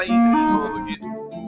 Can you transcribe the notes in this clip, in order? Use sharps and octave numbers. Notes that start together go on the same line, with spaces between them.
A#3
D#4